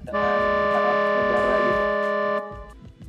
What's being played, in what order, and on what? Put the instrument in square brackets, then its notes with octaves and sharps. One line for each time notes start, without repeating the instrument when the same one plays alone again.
[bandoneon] G#3 D5